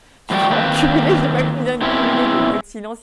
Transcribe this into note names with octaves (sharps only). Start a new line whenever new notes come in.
A2 F3 A3 F#4 D5 G5
D#3 A#3 C4 B4
B2 C4 C#4 E4